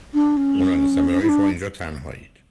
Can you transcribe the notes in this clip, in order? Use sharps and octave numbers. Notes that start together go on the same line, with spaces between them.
D4
C#4
E4
D4